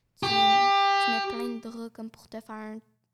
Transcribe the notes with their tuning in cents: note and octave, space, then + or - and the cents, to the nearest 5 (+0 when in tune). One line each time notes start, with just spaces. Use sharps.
G4 +20